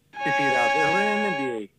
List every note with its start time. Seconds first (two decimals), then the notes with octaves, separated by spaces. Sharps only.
0.19 C#5 G#5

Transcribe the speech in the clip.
Τη σειρά, δεν δεν είναι NBA.